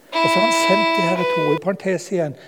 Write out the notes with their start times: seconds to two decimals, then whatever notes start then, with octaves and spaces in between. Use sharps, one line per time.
0.14 E4
1.18 B4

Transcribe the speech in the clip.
Og så har han sendt de her to i parentes igjen.